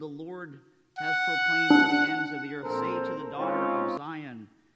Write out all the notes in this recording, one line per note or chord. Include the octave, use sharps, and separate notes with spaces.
F#5
D4
A#1 C4 A4 A#4 C5
G#3 C4 C#4 D#4 F4